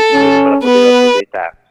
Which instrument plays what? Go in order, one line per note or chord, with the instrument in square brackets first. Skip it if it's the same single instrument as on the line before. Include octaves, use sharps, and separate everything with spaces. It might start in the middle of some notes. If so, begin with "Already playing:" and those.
Already playing: [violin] A4
[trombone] C#4
[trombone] B3 [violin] B4